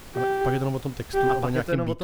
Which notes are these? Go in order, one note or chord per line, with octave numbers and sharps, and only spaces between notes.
G4
G4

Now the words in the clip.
A pak je to jenom o tom textu a, a pak je to jenom beatu,